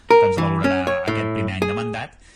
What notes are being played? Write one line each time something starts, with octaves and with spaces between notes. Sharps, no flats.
A#4
E3
C#4
C#5
A2
G#4